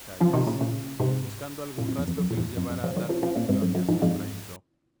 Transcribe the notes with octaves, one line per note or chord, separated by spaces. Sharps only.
C#3 F3
C3 D#3
A#2 C#3
A#2 C#3
G#2 C3
F#2 A#2
F#2
F2
F2
F#2
A#2
F2 G#2
F#2
F#2
C#3 F3
D#3 F#3
C#3 F3
C#3 F3
A#2 C#3
G#2 C3
F#2
F#2
F2 G#2
F2 G#2